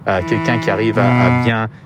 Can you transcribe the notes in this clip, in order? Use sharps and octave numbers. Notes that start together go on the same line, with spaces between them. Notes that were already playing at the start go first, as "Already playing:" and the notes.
E3
B2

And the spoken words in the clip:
quelqu'un qui arrive à, à bien